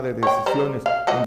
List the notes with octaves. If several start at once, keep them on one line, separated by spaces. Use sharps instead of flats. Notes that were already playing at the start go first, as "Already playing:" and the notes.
C#5 G5
G3 C5 A#5
F5
E3 F#4 D#5